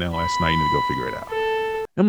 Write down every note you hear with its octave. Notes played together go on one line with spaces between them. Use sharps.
B5
A4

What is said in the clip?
down last night. You need to go figure it out." I'm